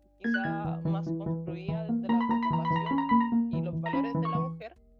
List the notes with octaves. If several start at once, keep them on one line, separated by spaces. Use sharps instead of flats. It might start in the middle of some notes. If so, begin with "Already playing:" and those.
A#3 G#6
F#6
E3 G#6
E3
E3
E3
E3
E3
E3
A#3
A#3 A#5
B5
A#3 A#5
B5
E3 A#5
B5
E3
A#5
C#4 B5
A#5
A#3 B5
A#5
A#3
E3
E3
A#5
C#4 B5
E3
C#6
E3